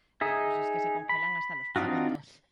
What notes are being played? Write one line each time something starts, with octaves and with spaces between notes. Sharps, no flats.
D#4 G#4 E5
B5
C4 D4 D#4 F4 F#4